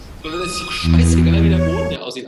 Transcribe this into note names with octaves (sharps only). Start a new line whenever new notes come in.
D#6
E2
C#5